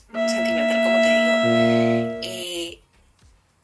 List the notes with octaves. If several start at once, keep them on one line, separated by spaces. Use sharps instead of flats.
A#3 E5
A#2